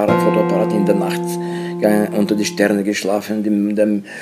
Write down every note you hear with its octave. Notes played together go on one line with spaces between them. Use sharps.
F3 B3